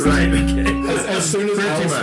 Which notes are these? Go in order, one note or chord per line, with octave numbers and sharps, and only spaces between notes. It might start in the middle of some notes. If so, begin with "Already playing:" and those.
B1 F3 C#4
C#6